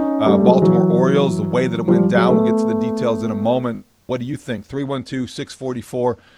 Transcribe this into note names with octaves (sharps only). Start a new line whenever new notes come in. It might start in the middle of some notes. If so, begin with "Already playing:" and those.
Already playing: C#4 D#4
G3 A3
A3
F#3 G#3
E3 F#3
F3 G3
F#3 G#3
A3 B3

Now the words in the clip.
uh, Baltimore Orioles, the way that it went down. We'll get to the details in a moment. What do you think? 312 644